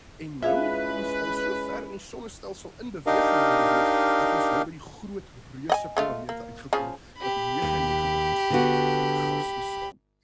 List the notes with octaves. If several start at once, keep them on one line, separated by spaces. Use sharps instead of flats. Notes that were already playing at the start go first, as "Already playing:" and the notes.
G#3 C#4 E4 F4 G#4 B4 E5 F5
D4 D#4 G4 A#4 D#5 F5
D#5 F#5 G#5
G#3 A3 F4
A#3
C#3 F3 G#4
G4 B5
D#2
D3 B3 F#4